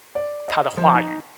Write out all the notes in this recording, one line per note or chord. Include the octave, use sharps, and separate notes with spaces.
D5
D#5
F3
D#4